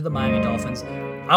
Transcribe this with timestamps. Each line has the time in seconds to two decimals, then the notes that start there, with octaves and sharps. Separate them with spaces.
0.12 D2 G2 G3 C5 D#5
0.80 C#3 B4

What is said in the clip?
the Miami Dolphins. I